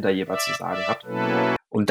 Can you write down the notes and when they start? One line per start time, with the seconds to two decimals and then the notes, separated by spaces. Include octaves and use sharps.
0.28 D5 E5
0.66 D5 E5
1.05 B2 F#3 A#3 C#4 E4 A4 B4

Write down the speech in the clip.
da jeweils zu sagen habt. Und